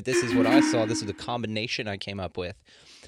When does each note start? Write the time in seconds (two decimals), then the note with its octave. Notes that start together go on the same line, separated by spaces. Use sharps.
0.13 F4
0.30 C4
0.43 C4
0.51 D#4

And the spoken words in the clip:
This is what I saw. This is the combination I came up with.